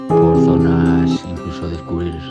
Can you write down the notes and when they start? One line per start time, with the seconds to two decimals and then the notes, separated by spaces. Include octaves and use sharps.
0.10 E3 G#4
0.34 C3
0.58 E3
0.82 C3